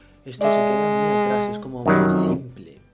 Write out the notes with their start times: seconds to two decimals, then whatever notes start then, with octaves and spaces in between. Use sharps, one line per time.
0.41 G#3 D5 E5
1.86 F#2 D#3 F#3 G3
2.08 F2